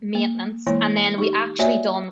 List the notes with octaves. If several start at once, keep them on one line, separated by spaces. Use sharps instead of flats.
A#3
E3 G#3 A#3 E4 C#5
D#4 G4
A#3 F#4 C#5 D5 E5 G#5